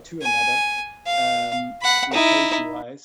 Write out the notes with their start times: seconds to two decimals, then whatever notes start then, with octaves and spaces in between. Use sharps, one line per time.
0.22 G#5
1.06 F5
1.82 F#5 B5
2.13 D#4 E4